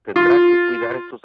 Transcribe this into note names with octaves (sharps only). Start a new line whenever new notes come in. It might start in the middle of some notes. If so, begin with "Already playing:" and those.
F4